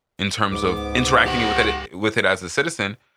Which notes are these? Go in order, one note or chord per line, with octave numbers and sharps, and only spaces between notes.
C#2 G#2 B3 D6
C#2 G4 F#5